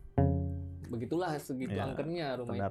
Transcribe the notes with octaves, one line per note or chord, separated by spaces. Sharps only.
F2 C#3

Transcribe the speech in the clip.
begitulah segitu Ya, angkernya rumah itu kan.